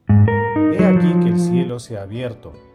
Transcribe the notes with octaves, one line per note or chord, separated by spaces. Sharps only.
G#2
A#4
D#4
F#3
F3